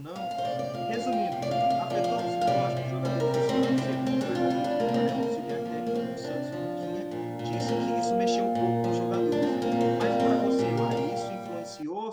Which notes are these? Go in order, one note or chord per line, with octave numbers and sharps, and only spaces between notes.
C3 F5
F5
C5
C3 D5
D5
F3 F5
F5
F3
G5
C3 F5
D5
F5
C3
F5
F3 D5
F5
F3 F5
F5
C3 D5
C3
G3 C5
A#4
G3 G4
C4
C3 C4
C4
C3
C4
G3 D4
F4
G3 F4
D4
C3 A#3
D4
C4
C3 A#3
A#3
F3
A#3
F3
A#3
C3 C4
C3 D4
F3
F3
A#2
A#2
D4
C4
F3 A#3
F3
A#2
A#2
F3
F3
D4
A#2 C4
A#3
A#2
C4
G3 A#3
C4
G3
A#2 G4
A#4
A#2 F5
G5
G3
G3